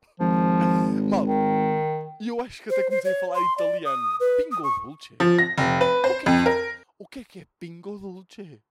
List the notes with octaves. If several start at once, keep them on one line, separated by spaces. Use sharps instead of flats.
G#1 F3
D#3
C5
C5
C#5
C6
D5
D#6
B4
D#6
C#6
F3
A#6
F1
B4
C5
F2
A#4